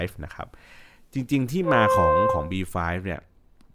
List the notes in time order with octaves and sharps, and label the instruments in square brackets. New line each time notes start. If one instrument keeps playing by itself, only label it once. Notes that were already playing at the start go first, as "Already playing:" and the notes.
[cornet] C5